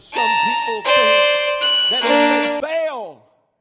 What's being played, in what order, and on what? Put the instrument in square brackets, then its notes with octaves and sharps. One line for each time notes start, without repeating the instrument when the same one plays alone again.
[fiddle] A5 A#5
C5 D5
F#6
A#3 D4